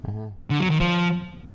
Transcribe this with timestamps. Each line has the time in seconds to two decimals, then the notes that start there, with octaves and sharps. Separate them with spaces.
0.50 D3
0.60 F#3
0.70 D#3
0.80 F3